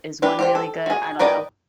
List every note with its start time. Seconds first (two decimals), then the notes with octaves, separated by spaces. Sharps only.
0.22 D4 G4 B4
0.39 G4 C5 G5
0.55 A4
0.86 F#4 G#4
1.19 A#4 B4 D5 D#5 G5